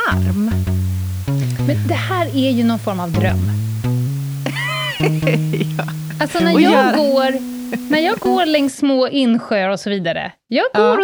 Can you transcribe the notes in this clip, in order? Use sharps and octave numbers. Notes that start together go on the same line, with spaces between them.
F#2
F#2
F#2
C#3
B2
B2
G#2
A2
G#2
F#2
G#2
A2
B2
C#3
D#3
D#3
F#3
G#3
A3
B3
B3